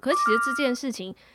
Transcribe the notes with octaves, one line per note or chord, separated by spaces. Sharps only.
D6
A#6
F6